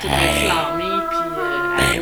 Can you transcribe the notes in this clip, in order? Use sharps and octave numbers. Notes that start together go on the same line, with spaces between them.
E4
F#4
F4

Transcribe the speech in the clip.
tout Hey. inflammé, puis euh, à Ben la